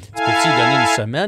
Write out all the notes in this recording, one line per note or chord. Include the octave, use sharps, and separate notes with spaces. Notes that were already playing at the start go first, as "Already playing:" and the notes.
E4 A4 F5 G#5